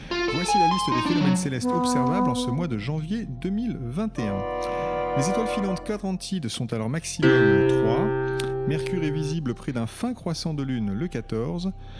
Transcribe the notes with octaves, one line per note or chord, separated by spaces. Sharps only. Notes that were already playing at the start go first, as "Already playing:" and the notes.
F4
A4
G#5
C6
D#4
D4
F#3
B3
D#3 B3 F4 D5
C3 E4